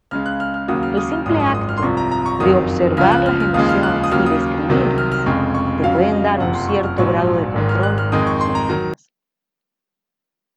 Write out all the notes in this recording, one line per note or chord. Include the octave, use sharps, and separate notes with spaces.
C#2 C#3 G#3 F6
F#6
F6
F6
D#2 C#3 F#3 D#6
F6
D#6
F6
G#1 F#2 F3 G#3 D#6
D#6
D#6
F6
C6
C2 C3 F3 C#6
A#5
A#5
C#6
F#1 F2 D#3 F#3 D#6
C#2 C#3 F3 F6
F#6
F6
F6
D#2 C#3 F3 G#3 D#6
F6
F#6
D#6
D#2 C#3 F#3 F6
D#6
C2 C3 D#3 F#3
F6
F6
F1 F2 C#3 G#3 C#6
C#6
F2 C#3 F#3 F5
D#5
F5
F#1 F2 C3 F3 F#5
C6
C#6
F6
A#1 G#2 F#3 C#6
G#1 G#2 D#3
F6
F#6
F6
F2 D#3 G#3 D#6
C#6
C6
A#5
D#3 F#3 A#5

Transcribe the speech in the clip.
El simple acto de observar las emociones y describirlas te pueden dar un cierto grado de control sobre ellas.